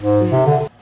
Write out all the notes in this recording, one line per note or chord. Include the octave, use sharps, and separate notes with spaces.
G#2
C3
D3